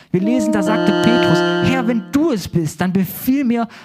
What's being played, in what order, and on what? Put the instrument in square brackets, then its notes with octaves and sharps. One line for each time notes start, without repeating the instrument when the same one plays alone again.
[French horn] D#4
[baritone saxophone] F3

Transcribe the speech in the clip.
Wir lesen, da sagte Petrus, Herr, wenn du es bist, dann befiehl mir,